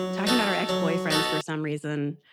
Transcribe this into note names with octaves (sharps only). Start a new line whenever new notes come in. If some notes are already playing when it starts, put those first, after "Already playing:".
Already playing: F#3
B3 D#4 F#4 A4
F#3
B3 D#4 F#4 A4